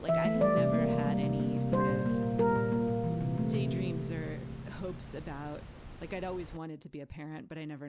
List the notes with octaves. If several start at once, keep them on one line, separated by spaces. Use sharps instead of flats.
E3 E5
A3
G3 D5
C3
A#3
C3
G3
C3
A#3
C3
G3 C5
A#2
A#3
A#2
G3 A#4
A#2
A#3
A#2
E3
C3
A3
C3